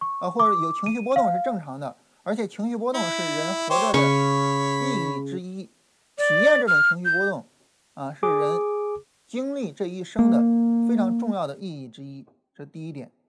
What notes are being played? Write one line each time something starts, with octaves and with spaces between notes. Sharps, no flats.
C#6
D6
D#7
F5
E4
G4 C5 C#5
C#3 C#4 C#5 B5 C#6
D5
F6
G6
G#4 D6
A#3